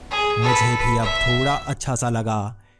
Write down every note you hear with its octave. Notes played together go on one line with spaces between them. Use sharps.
G#4
A4 B4
E5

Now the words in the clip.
मुझे भी अब थोड़ा अच्छा सा लगा